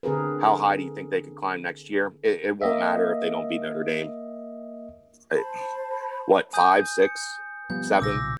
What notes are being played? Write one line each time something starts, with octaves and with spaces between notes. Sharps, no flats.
D3 C4 G#4 A#4 B4
A#3 D#5 E5
C5 A5 B5
G#5 D#6 G6
C#7
F3 G3 B3 G6
B1 A#2 C#3 D6 E6 A#6